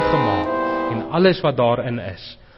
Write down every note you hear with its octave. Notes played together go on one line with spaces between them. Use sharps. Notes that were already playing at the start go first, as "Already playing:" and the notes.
Already playing: D#2 D#3 G#3 C4 D#4 B4
A#2 G3 B3 E4 C5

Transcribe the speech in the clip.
gemaak en alles wat daarin is,